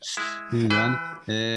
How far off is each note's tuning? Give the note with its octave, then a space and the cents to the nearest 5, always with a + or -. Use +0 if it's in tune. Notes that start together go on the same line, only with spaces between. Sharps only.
G#3 +0 E4 +0
E3 +0 G4 +0 B4 +45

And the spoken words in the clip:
Így van.